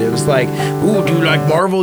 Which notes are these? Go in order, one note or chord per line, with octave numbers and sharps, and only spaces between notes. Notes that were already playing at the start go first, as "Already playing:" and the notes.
Already playing: E3 G3 F#4
D3
D3
D3 G4
G3
D5
D3 C#5
D3